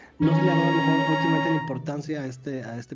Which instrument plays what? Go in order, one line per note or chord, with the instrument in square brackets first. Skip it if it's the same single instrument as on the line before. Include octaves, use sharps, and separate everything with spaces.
[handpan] D#3 E3 [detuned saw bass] C#4 [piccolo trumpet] A#5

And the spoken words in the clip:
no se le ha dado a lo mejor últimamente la importancia a este, a este